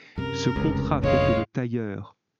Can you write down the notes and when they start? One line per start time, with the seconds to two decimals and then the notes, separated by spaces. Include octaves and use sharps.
0.18 F#2 C3 A#4
0.56 F1 C#2
1.03 F2 A#2 D3 G#3 C#5 F5